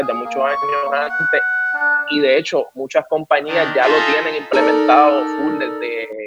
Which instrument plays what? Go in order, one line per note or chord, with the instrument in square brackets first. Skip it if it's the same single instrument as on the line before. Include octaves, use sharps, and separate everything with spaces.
[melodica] G#4
A#3
C#6
A#3
F#5
D4
[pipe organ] D#3 D4
D#4 F4 G#4 A4 E5
[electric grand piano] D#4 A4 A#4 D5 A#5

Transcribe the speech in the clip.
Desde muchos años antes. Y de hecho, muchas compañías ya lo tienen implementado full desde